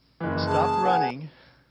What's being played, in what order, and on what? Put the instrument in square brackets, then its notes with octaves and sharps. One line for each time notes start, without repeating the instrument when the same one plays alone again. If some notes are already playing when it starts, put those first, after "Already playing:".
[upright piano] F#1 E3
[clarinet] G#4 [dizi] A5
[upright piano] B4 F#5 G#5